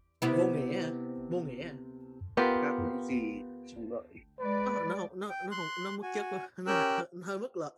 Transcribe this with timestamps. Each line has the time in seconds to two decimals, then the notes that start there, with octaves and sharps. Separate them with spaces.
0.22 C3 B3 E4
2.37 B3 F4 G4 A#4
4.39 G#3 B4 D5
5.30 G5
5.51 C6 F#6
6.02 F#4 G#5
6.67 C#4 G4 A#4 G5 E6 F#6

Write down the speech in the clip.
vô nghĩa vô nghĩa. Khác với gì trong đợi. Nó nó không nó nó không nó mất chất quá nó hơi, hơi mất lợ